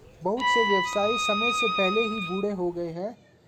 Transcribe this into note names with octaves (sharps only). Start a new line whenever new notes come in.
B5
D#6